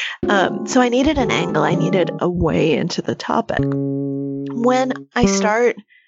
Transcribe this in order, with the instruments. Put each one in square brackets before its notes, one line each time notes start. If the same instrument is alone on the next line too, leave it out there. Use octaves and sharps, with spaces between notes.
[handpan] G#3 C4 C#4 F4 F#4
D#3 F#4 G4 A4
G#3
D#3 E3 G3 C#4 D5
[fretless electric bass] C#3
G3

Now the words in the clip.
Um, so I needed an angle. I needed a way into the topic. When I start